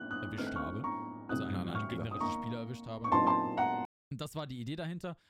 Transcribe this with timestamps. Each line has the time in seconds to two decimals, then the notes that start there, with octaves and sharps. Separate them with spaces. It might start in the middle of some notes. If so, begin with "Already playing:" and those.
Already playing: D#3 A#3 C#4 F#6
0.11 D#6 F#6
0.38 D#3 A3 C4 D#4 F6
0.47 F#6
0.56 C#6 F6
0.84 A#5 C#6
1.29 C3 F#3 A3 C4 D#4 D#6 F#6
1.75 C#6 F6
2.11 D#6
2.20 D#3 A#3 D#4 A#5 C#6
3.04 C#6
3.12 A#2 F#3 C4 D#4 A5 C6
3.27 A5 C6
3.57 F#5 A#5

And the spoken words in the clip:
erwischt habe. Also einen, na, einen gegnerischen Spieler erwischt habe. Ja. Und das war die Idee dahinter.